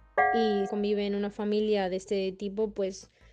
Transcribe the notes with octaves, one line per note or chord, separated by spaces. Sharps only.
G#4 D5 F5 F#5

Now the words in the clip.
y convive en una familia de este tipo, pues